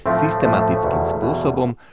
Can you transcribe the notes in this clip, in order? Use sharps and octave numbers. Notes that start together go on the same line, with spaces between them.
A2 F3 A3 C4
A2 F3 A3
E2 B2
E2 B2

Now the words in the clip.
systematickým spôsobom,